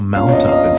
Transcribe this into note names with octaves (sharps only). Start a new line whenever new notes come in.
G1 G2 F3 A#3 C#4 F5
C#5
D#5
F5
D#5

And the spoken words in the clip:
mount up and